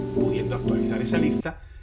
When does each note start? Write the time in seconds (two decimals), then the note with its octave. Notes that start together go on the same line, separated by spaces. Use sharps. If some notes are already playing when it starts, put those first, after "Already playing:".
Already playing: B1 B2 G3 D4
0.16 B1 B2 G3 D4
0.64 A2 G3 B3 F4
1.12 A2 G3 B3 F4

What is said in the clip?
pudiendo actualizar esa lista